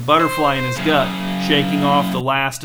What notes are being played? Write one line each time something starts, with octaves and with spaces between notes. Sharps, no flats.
C5
F#2 C#3